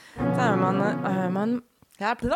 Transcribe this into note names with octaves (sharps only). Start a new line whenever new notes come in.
B2 D3 F3 B3 C#4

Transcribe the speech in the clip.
à un moment, un moment